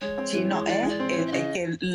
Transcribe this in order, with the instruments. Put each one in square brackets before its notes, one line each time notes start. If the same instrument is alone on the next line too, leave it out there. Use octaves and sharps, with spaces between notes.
[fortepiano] G#3 [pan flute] C#5
[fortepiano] C4
E3
G#3
[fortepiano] E3 [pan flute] D5
[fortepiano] G#3
[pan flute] D5
[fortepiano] C4
[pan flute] C#5
[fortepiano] E3
[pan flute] E5
[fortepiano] C#3 [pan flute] D#5